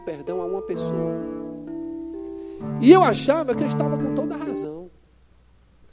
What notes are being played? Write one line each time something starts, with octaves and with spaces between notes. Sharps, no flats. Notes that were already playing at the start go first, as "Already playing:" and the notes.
Already playing: F4
A4
E3 A#3
D4
E4
G4
D3 A3
C4
D3 A3
D4
G4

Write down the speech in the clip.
perdão a uma pessoa. E eu achava que eu estava com toda a razão.